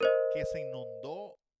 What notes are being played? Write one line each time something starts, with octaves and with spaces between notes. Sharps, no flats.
A#4 C5 D#5